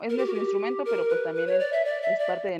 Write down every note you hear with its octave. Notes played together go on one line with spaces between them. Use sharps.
A#4
G4
F#4
G4
A#4
B4
B4
C#5
D5
E5
D5
E5
D5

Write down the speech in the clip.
es nuestro instrumento, pero pues también es, es parte de